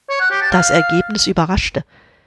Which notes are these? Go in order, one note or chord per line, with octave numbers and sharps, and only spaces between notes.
C#5
F#5
G4
A5
F5